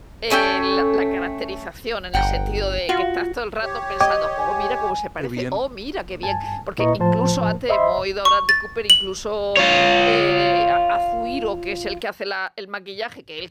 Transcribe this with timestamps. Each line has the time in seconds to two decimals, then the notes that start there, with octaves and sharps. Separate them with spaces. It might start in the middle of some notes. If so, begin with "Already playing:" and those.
0.30 A3 C#4 A4 G5
2.14 G1 F#5 G5 A#5
2.89 F4 F#4
3.63 G4 C#5
4.01 D#5 G5 D6 G#6
4.39 G#5
6.23 G2 G#5 A5
6.78 A#2 E4 B4 D#5 A#5 C#6
6.99 A2 F3 C5 A5
7.69 C5 D#5 E5 B5 C6
8.25 C#6
8.49 A6
8.90 F#7
9.57 F4 C#5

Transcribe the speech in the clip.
eh, la, la caracterización en el sentido de que estás todo el rato pensando, oh, mira cómo se parece, oh, mira qué bien. Porque incluso antes hemos oído a Bradley Cooper, incluso eh, a, a Zuiro, que es el que hace la- el maquillaje, que es el